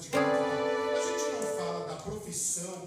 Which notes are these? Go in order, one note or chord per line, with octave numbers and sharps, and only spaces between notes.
C4 C#4 G#4 A4 B4 D5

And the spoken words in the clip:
de gato e tal. A gente não fala da profissão